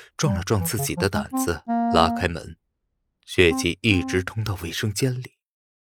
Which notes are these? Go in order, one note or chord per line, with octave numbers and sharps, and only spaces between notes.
G3
E3
C#3
F3
G#3
C4
A#3
C4
C4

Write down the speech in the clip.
壮了壮自己的胆子，拉开门，血迹一直通到卫生间里。